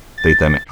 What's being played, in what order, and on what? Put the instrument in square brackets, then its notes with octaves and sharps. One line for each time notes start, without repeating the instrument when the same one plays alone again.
[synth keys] A6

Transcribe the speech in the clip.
tej téme.